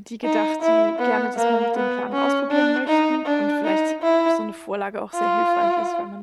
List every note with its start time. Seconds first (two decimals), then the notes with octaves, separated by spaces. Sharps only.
0.24 D#4
0.62 E4
0.99 B3
1.37 A#3
1.75 B3
2.12 C#4
2.50 D4
2.88 D#4
3.26 D4
3.64 D#4
4.02 E4
5.15 F4